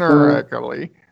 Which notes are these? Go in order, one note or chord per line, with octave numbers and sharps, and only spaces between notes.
D3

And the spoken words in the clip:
Ironically,